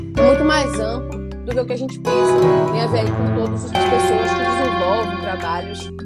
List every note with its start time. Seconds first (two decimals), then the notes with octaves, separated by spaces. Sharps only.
0.17 D4 C#5
2.05 G#3 F#4 G#4 B4
2.22 E3
2.38 A#2 D#3 E4 B4 C#5
2.92 A2
3.75 F#3 F4 C5 G5 C#6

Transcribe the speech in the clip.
é muito mais amplo do que o que a gente pensa. Tem a ver aí com todas as pessoas que desenvolvem trabalhos